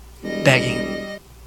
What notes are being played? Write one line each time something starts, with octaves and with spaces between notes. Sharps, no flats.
E1 G3 D#5 A#6